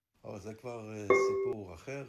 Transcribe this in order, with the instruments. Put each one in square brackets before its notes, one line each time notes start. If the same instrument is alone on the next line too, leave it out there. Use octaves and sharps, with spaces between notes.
[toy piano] G4